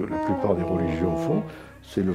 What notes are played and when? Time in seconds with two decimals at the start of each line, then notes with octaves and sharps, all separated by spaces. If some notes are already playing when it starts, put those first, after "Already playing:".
0.10 D#4
0.26 C#4
0.35 C4
0.44 G#3
0.51 E3
0.71 C#3
0.82 D#3
0.93 E3
1.25 D#3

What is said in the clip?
la plupart des religions font, c'est le